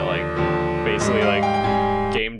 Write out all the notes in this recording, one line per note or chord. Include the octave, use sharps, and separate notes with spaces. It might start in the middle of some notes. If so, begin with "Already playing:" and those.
Already playing: D#2 D3 F3 D5
D#2 D3 F3
G#2 G3 D#5
F5
G5
G5
G#2 G3 G#5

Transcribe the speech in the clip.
of like basically like game